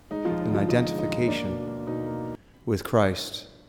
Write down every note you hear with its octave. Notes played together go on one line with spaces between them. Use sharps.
G#3 D#4
F3 F4
D#2
D#4
D3 F3 F4
F3 D#4
G#3
D#4
D#2
A#3 D4
B2
A#3
B2 D#4
A#3